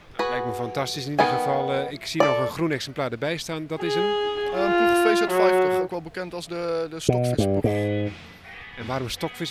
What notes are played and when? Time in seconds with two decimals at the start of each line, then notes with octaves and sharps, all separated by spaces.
0.19 F#4 G#4 B4
1.19 D#3 B3 D#5 G#5
2.20 A4 D5
3.81 G#4
4.57 F4
5.30 F#3
7.08 B2
7.38 G2
7.64 G#2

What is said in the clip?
Nou, het lijkt me fantastisch in ieder geval. Eh, ik zie nog een groen exemplaar erbij staan. Dat is een. Eh, een poeg VZ50, ook wel bekend als de, de stokvispoeg. En waarom stokvis?